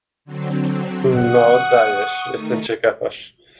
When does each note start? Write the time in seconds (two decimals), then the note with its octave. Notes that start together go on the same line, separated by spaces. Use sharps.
0.25 D3 F#3 C4
1.17 F#5 C#6 D#6
2.33 D#3 A3 D#4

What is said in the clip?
No, dajesz. Jestem ciekaw aż.